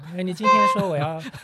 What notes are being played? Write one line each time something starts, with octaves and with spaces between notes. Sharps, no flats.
C5